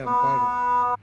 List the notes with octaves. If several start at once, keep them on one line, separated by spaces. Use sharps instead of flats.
B3